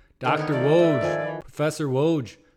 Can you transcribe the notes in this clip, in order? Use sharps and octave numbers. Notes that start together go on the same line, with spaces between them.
D3 D#3
D#3 B3 A4 A#4 C#5
F3 A3 D5
G#2 E3 A3 E5
D#3 F3 G#5
E3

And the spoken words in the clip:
Dr. Woj, Professor Woj,